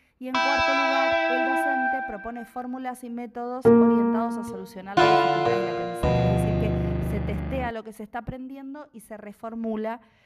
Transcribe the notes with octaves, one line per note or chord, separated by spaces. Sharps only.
E4 G5
A#3
D3 E4 F4 F#5
A#2
D2 B2 F3